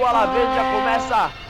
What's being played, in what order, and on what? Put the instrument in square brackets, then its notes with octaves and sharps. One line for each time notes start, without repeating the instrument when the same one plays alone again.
[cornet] C4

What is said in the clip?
O Alavés já começa